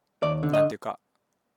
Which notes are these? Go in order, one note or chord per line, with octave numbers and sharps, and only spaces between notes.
D#2 D5
D3
D#5